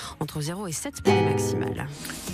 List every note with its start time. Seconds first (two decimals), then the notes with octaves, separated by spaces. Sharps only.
1.05 G#2 B2 G4 G#4 F#5 G#5